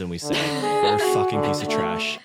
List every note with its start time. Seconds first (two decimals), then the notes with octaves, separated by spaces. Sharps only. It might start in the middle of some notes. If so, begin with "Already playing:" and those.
0.23 D3
0.62 G#4
1.02 F#4
1.33 D3
1.69 A3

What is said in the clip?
and we say you're a fucking piece of trash.